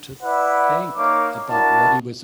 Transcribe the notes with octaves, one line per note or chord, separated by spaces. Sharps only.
E4 B4 D5 E5 F#5
A#3 D#4 C#5 D6
D4 E4 F#4 A#4 A5